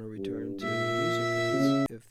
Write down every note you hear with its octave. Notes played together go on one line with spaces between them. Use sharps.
G2
A#2 E5
C#3